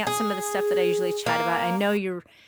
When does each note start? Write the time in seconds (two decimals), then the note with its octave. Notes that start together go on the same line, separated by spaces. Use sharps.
0.07 G#4
1.26 A#3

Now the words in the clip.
out some of the stuff that I usually chat about. I know you're